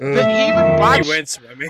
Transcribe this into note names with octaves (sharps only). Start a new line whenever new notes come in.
A3 E5
F2 D#3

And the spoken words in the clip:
Uh. the, he even He botched went swimming.